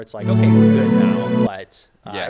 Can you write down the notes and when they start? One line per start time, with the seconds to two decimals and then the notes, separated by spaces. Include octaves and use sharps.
0.17 A2 F#3 A3 A4
0.46 D3 F#3 A3 B4
0.75 B2 F#3 A3 B4
1.03 B2 A3